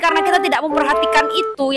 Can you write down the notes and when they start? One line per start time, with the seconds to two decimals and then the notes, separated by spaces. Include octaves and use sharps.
0.09 G4 D#6 B6
0.70 D4 G#4 C#5 A5
0.91 A4 E5 C6
1.30 E6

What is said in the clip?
karena kita tidak memperhatikan itu